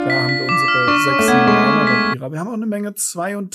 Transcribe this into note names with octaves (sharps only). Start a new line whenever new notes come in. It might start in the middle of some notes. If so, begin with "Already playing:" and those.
Already playing: D4 F4
B6
B6
D6
F6
D4 C#6
C#4 C#6
A3
B3 G#6
G#3 C#6
C#6
B6